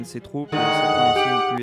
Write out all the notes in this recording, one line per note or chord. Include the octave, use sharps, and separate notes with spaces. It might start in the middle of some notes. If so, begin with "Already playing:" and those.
D3 D#3 G#3 F#5
G4